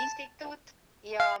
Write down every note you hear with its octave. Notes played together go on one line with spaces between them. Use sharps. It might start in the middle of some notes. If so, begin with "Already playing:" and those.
Already playing: A5
F5